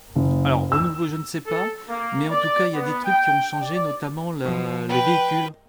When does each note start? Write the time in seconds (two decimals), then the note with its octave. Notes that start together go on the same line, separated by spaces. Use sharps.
0.16 F#1
0.72 E6
1.47 A4
1.89 A#3
2.31 D5
2.73 B3
3.04 G5
3.62 D5
4.44 F3
4.89 B4 G5